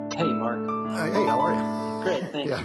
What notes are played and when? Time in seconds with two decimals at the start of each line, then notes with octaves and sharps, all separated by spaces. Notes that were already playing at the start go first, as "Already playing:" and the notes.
Already playing: A2 A3 D4
0.21 A2 E6
0.52 A3
0.68 D6
0.84 A2
1.15 D4 B5
1.27 A5
1.39 B5
1.47 A2
1.78 A3